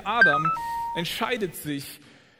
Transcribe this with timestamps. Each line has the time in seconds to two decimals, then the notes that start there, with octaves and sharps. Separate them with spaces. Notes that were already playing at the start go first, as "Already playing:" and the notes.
0.21 G6
0.33 D#6
0.45 E6
0.57 A#5